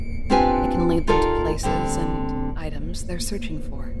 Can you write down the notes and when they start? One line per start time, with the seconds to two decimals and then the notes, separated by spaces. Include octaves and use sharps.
0.30 C4 D4 F4 G4 B4 G#5
1.07 D#4 F4 G4 A4 A#4 D5
1.63 D3 G3 C4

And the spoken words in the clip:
It can lead them to places and items they're searching for.